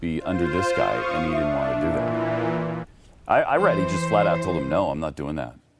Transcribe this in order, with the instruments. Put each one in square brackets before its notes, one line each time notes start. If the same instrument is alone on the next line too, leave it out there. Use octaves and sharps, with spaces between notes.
[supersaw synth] F4 C5
F5 C#6 D#6
[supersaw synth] D4 [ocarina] E5
[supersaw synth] A#2 E3
[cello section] E3 C5